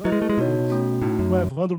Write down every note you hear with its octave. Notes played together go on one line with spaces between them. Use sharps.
F#3 E4 B4 D#5
G#3
A3
G#3
B2 D#4 F#4 C#5
A3 C#4 F#4
A2 A3 D#4 F#4
F#2